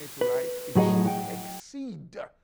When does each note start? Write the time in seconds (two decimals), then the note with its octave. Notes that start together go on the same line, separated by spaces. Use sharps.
0.21 B4
0.75 A2 F#3 G#4 D#5 F#5
1.06 F#5 G5